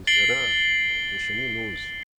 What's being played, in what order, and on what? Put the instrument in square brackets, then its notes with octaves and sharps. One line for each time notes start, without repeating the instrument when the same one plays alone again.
[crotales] A6 C7 D7 F#7 G7